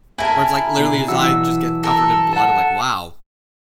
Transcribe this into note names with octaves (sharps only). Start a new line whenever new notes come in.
E4 A#4 G#5 A5
B2 D4 G#4
B1 E3 F#4 E6
A4 A#4
F#5 A5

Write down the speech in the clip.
Where it's like literally his eye just get covered in blood. I'm like, wow,